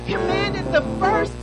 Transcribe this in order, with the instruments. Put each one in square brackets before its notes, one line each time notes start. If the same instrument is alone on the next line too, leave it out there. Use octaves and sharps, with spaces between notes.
[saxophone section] A2 [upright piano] G3
[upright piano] C3
D2
C4
A2
[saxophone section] G3 [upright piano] C4
[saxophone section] E3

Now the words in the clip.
commanded the first